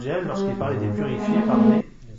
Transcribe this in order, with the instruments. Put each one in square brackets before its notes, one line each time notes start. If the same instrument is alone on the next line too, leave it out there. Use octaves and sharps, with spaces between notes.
[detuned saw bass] G3
G#2
[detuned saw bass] G#3 [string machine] A3 B3